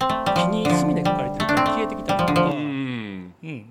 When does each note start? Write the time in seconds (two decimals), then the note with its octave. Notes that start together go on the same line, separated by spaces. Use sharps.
0.01 C4
0.09 A3
0.26 G3
0.36 F3
0.65 D3 F3
1.05 G3
1.40 A3
1.49 D4
1.57 C4
1.66 A3
2.09 G3
2.19 F3
2.28 D3
2.36 F3